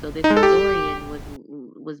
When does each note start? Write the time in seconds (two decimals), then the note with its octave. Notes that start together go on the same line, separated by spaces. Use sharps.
0.24 D#4
0.30 G#3
0.37 A4
0.43 G4